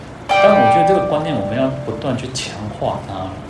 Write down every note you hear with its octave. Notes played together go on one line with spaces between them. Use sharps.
D5 G5